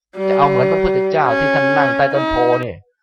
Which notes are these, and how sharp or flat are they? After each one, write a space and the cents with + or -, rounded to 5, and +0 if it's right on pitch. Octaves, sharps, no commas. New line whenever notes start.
G3 -40
C#4 -15
D#4 +40